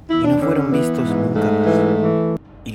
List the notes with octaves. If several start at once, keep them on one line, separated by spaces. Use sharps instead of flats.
E2 E4
D4
D3 C#4
C#4
E3 B3
G#2
G#2 A3
E3
E3